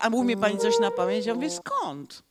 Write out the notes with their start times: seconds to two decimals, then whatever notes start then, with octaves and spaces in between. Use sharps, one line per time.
0.19 G3
0.58 A#4
0.91 B4
1.25 F3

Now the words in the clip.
A umie pani coś na pamięć? Ja mówię, skąd?